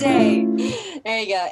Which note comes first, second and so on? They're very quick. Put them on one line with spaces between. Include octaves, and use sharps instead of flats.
C#4 E4 F4 A3